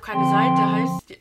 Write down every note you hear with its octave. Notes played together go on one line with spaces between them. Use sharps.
D3 F3 C4 G5 C6